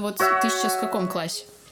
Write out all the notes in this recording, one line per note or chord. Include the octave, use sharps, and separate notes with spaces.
F#4 C#5 E5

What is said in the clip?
Вот ты сейчас в каком классе?